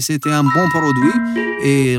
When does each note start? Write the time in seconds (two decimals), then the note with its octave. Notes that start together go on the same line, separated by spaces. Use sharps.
0.23 E6
0.46 B5 E6 A#6
1.02 A#3
1.36 F4 G#4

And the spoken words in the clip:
c'était un bon produit et